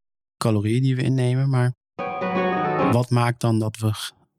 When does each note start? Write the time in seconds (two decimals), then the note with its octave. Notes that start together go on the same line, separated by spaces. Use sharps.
1.99 B3 C#5 G5
2.21 F#3 F#4 B4
2.35 B3 F#4 C#5
2.52 D#3 D#5
2.64 A4
2.79 C#3 F#3 C4 C#4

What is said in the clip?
calorieën die we innemen, maar wat maakt dan dat we